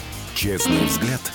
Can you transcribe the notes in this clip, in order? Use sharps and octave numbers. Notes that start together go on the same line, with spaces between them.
A#4
C4
D#4
C#4
A3